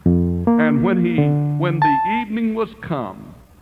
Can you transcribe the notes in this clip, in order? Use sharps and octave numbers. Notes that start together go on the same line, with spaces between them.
F2
A#3
D3
A5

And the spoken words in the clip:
And when he when the evening was come,